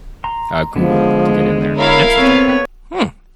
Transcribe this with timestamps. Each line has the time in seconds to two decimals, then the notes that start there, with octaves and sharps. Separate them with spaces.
0.24 A#5 C6
0.76 D3 F3 G#3 B3
1.77 E4 A#4 C#5 F5
2.18 B3 C4 A4 B4 C#5